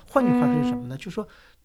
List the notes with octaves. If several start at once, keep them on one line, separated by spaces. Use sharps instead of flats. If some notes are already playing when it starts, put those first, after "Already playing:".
B3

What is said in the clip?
换句话说是什么呢？就是说